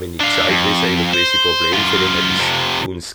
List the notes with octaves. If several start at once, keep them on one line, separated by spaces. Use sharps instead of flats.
D4 F5
F2
C5
F#2 F4
F2 C3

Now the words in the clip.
wenig Bescheid wissen über gewisse Probleme, vielleicht etwas uns